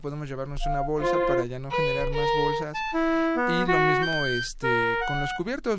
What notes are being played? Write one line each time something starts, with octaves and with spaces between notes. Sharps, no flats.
F5
F4 C5
B4
A#4
A5
E4
B3
F#4
G6
A#4
F#5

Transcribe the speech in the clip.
podemos llevarnos una bolsa para ya no generar más bolsas y lo mismo este con los cubiertos,